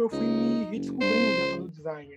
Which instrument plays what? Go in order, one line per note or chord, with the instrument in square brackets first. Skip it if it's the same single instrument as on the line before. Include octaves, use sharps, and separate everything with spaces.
[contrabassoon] C#2 [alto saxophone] D#4
[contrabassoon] F#1
[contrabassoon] G2 [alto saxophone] C5
[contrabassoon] C2
C#2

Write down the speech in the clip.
eu fui me redescobrindo dentro do design,